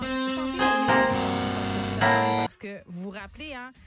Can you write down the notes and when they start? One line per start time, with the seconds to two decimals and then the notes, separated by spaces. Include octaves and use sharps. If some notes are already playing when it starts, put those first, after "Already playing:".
0.02 C4
0.59 G#4 C5 G#5
0.88 C3 A#3 G4
1.11 G2 F#4
2.01 A2 A#3 E4 F#5 A5